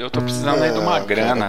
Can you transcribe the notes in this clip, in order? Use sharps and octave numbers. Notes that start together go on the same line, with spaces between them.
B2
D#5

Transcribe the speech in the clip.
eu tô precisando aí de uma grana,